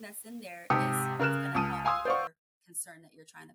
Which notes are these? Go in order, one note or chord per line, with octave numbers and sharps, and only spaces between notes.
G#2 C3 G4 A5 D#6 C#7
C#3 A#4 F6 F#6 E7
C#2 A5 D#6 D#7
F5 G#5 C6 D#6 E6
C5 D5 F5 F#5 C#6